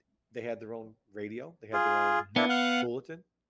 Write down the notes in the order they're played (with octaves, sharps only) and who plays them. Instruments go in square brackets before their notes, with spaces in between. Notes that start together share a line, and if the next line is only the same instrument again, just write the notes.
[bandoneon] F4 G#4
[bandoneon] A#3 D4 E4 [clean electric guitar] B3
[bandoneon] F5 F#5 F#6